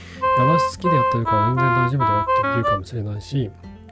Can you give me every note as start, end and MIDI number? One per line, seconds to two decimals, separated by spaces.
0.23 0.66 72
0.85 1.15 72
1.26 1.49 64
1.57 1.86 65
2.00 2.22 64
2.28 2.42 72
2.43 2.58 61
2.64 2.74 74